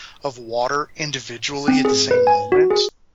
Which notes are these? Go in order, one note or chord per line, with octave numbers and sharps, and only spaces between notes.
C4
G#4
B4
G#5
F#4
G#4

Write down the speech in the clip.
of water individually at the same moment.